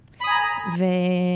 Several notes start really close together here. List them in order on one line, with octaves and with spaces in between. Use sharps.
B5 D#6 G#5 A#5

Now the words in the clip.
ו...